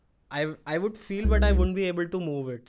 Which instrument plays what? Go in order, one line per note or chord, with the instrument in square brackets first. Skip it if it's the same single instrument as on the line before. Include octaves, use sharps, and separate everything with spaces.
[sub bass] C2